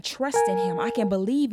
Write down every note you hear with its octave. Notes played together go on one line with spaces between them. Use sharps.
A#4 G#5